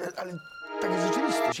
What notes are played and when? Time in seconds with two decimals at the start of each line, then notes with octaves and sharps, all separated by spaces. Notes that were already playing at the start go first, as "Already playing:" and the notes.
0.24 F6
0.60 D#4 E4 G#4 A#4
1.05 E5 F5 A5 D6 A#6 C7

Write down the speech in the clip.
e, ale taka jest rzeczywistość.